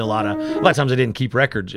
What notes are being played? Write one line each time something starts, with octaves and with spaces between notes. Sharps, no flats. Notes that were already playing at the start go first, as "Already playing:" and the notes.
D#4
D#4
D#4
E4
G#4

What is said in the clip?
a lot of. A lot of times they didn't keep records.